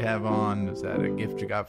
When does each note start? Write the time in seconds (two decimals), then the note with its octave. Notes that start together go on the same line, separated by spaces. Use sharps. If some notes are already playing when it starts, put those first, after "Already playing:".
Already playing: F3 F#4
0.29 G3 C4 E4
0.93 D3 G3 B3